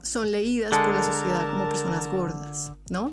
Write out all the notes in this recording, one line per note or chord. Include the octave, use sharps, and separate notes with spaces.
D3 G#3 A4 A#4 A5